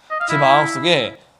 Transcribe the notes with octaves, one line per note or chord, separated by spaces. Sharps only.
D#5
F5
E4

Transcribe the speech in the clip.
제 마음속에